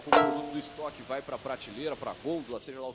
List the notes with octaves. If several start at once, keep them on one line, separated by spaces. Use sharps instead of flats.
D3 A#3 E5